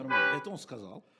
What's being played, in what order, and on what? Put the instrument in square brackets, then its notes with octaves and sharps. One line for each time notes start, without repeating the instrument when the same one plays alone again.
[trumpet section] C#4 G4 B4